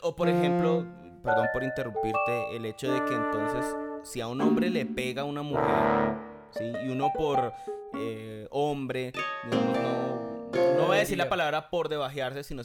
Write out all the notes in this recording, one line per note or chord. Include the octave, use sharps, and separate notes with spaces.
F3
C#5 D5 F#5 A5 F6 F#6
D#5 A6
A4 G5
D5 G5 C#6 D6 E7
D4 A4 D#5
A3 A#3 D4 F#4 G4
D2 A2 B3 A#4
D5
D#5
G5
B4
G5
G#4
C#4
C#5 D#5 A5
G#2 A#3 C4 C5
E3 D5
C3 F3 F4 C#5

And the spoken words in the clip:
O por ejemplo, perdón por interrumpirte, el hecho de que entonces, si a un hombre le pega a una mujer, ¿sí? Y uno por eh, hombre, digamos, no, no, No no voy a decir la palabra por debajearse, sino